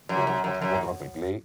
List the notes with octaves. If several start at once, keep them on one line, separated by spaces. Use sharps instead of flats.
F#2
F#2
F#2
F#2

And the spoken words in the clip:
το ποσοστό του open play